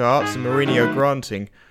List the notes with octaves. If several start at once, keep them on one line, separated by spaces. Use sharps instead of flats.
G#2 G#4
A4
D#3 F#3 A3
B4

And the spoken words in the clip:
arts, and Mourinho granting